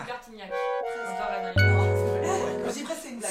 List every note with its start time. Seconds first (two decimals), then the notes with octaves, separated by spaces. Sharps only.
0.50 B4 C#5 G5
0.82 A#4 F5 F#5
1.56 G2 F#3 G#3 B3 F#6 C#7